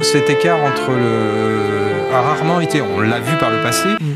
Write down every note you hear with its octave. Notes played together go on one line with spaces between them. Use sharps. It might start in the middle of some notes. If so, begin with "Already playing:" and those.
Already playing: D2 A4
D3
F3
A3
D2 E4
F4
D3 G4
F3
A3
D2
D3
F3
F2
F2
E3
A3
F2
F2
E3 E4
A3
F2